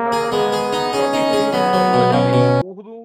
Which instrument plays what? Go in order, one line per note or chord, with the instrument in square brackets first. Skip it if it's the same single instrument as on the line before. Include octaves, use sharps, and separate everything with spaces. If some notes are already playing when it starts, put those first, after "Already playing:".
Already playing: [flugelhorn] A#3
[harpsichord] G#4
[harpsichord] G#3 [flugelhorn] B3
[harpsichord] G#4
D#4
[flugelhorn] C#4 [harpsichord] G#4
[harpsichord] D#4
G#4
[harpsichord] F#3 [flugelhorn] B3
[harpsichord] F#3
B2
[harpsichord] B2 [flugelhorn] C#4
[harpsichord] B2